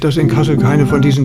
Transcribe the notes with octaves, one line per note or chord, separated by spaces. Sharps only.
A2 F3
B2 G3
B2 G3 F6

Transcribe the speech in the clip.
dass in Kassel keine von diesen